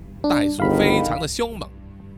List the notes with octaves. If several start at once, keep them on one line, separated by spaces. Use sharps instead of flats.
D4
G1 D3 D#3 G#4 F5 B5